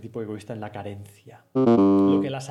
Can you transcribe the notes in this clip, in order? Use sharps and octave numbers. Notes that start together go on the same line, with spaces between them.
C3
A#2
G2